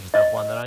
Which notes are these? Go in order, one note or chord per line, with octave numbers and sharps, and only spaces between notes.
D#5